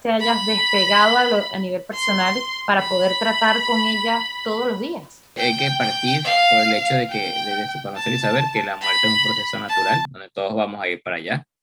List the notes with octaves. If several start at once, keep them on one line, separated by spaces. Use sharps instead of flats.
B5
C6
B5
G5
G5
F5
G5
A5
B5
A5